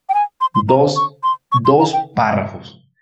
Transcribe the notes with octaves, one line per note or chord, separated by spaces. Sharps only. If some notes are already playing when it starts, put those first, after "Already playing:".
G5
G#5
C6
C6
A#5
C#6
C6
C#6
C6
A#5
G5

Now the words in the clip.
Dos, dos párrafos.